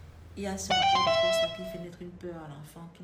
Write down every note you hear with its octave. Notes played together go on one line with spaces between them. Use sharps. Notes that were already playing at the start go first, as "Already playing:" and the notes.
F#5
G5
C6
E5